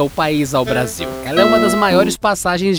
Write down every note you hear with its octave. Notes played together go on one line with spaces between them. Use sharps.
A3
C3
A#2 E5
F2